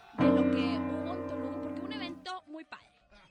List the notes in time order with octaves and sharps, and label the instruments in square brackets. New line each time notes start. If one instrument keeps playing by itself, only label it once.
[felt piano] F#2 D#3 C4 D4